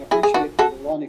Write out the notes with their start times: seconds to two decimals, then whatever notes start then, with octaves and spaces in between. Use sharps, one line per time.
0.11 E4 G#4
0.23 G#4
0.34 D4 F#4
0.59 F#4 A4